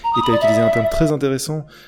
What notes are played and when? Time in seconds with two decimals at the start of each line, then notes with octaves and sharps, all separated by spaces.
0.04 A#5
0.13 D#6
0.22 B5
0.32 D5
0.41 E5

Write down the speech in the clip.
et tu as utilisé un terme très intéressant,